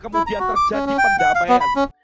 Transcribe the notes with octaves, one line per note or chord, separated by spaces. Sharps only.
E4
A#5
F#4
D6
C#4
C#4
G5
F#5
F5
B3
B5
C#4